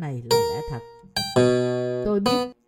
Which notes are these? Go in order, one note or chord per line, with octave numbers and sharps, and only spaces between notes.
A#4
G5
B2
B3